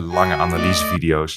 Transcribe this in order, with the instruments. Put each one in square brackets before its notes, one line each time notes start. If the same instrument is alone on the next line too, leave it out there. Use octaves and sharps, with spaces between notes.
[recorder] F#4 [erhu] G#5
[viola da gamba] A3 D5 D#5 [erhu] D6